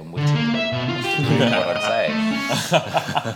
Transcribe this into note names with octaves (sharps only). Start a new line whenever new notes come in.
D3
A#3
E5
B2
F4
G4
A#2
D#5
D#5
A3
C#4